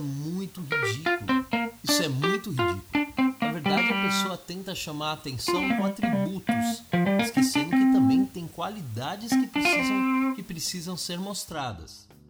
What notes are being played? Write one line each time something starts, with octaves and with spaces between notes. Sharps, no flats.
A#4
G4
F4
C4
A#3
D4
G4
F4
D4
C4
A#3
G3
A#3
G3
F4
D4
C4
A#3
G3
A#3
G3
A#3
F3
G3
A#3
C4
D4
C4
C4
D4
F4
D4
C4